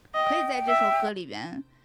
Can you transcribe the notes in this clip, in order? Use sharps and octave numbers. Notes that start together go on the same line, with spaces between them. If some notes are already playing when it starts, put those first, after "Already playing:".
D#5 G5
E5